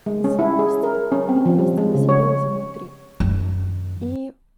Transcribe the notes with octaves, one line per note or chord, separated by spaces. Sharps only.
G#3
C#4
E4
G#4
A#4
C#4
C4
F3
G3
G#3
C#3
C#5
F#2 D#3